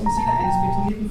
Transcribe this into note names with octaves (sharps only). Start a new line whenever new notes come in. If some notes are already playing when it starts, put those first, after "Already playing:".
C#2 A#5
A5
B2 A#5
F#3 G5
B2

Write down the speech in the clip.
im Sinne eines betonierten